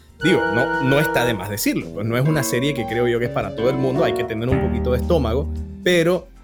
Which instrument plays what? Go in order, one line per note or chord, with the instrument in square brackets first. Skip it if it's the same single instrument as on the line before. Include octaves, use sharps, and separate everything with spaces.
[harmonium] E3 A#4 [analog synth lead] F#6
[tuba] E2
[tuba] A#3 [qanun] E4 C5 C#5
[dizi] G5
[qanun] C#3 [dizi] D5
[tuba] B1 [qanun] E4 C5 F#5
[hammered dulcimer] A#3 F#4 E5
[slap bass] D#2 [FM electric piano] G3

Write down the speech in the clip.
Digo, no, no está de más decirlo, pues no es una serie que creo yo que es para todo el mundo, hay que tener un poquito de estómago, pero